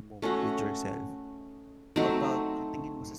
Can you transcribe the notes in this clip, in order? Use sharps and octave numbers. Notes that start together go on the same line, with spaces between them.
A3 C#4 F#4
F#3 A3 C4 D#4